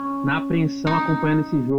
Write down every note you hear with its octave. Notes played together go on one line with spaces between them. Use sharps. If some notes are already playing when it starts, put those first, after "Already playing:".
Already playing: C#4
D#4